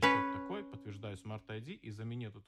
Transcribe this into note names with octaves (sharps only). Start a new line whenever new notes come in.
C#4 B4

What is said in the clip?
счет такой, подтверждаю Smart ID и заменю эту